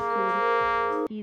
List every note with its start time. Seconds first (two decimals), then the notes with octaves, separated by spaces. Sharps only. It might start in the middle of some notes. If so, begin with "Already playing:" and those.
Already playing: A#3 G#4
0.10 A#4
0.16 C5
0.41 A#4
0.65 G#4
0.90 D#4